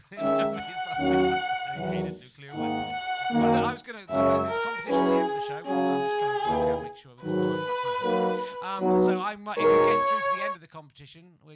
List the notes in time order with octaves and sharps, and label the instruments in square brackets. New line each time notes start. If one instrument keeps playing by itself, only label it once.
[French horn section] D#3 G#3 C#4 [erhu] E5
[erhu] F#5
[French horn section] D#2 D#3 F#3 C#4 F#4
E2 D#3 F#3
[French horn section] G#2 D#3 A#3 D#4 [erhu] F#5
[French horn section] F#2 D#3 A#3
[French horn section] F#2 C#3 G#3 C#4 [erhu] E5
[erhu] A#4
[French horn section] F#3 C#4 E4 B4 [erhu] G#4
[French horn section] C#3 F#3 C#4 [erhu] G#4
[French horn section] D#2 D#3 A#3 E4 B4
[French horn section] G#2 D#3 F#3 [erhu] B4
[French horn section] F#3 A#3 D#4 A#4
F#3 B3 D#4
[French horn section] B2 G#3 D#4 A#4 [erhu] C#5